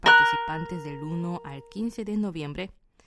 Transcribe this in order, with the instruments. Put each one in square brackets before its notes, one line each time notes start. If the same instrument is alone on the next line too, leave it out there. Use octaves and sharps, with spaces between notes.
[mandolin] A#4 F#6